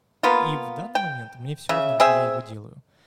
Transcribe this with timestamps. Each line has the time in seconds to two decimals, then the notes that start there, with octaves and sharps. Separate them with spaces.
0.23 A#3 B3 F4
0.95 G5
1.69 C#3 E5
2.00 C4 G#4 E5